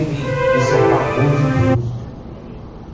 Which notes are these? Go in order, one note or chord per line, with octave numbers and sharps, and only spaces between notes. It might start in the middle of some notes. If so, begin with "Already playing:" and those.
B4 C5
E4 G4 A4
D5 D6 D#6
C4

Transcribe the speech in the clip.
em mim, isso é favor de Deus.